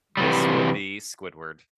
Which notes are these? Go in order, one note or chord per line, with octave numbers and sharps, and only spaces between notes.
C3 E3 F#3 G3